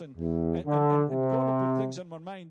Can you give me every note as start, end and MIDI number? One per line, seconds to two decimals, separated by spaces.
0.17 0.56 40
0.67 1.03 50
1.09 1.92 48